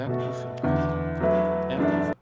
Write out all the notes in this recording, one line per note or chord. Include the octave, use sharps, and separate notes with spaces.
B2 A3 F#4 A4
E2 D3 B3 E4
F#3 A3 E4 B4
F#2 E3 A3 D4 A4